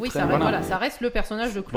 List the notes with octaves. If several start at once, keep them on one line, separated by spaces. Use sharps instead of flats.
F1 E2 D3 G3 B3 D4 F4
E4 G4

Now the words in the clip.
Oui, très, ça, reste, voilà. voilà, ça reste le personnage de Chloé.